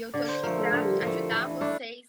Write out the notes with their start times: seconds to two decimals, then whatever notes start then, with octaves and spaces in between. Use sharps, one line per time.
0.14 D3 D5
0.29 C5
0.43 F3 A#4
0.47 A3
0.58 A4
0.72 D3 G4
0.92 F4
1.02 F3 A3
1.12 E4
1.31 E3 E4
1.46 D4
1.51 E4
1.61 A3 D4 E4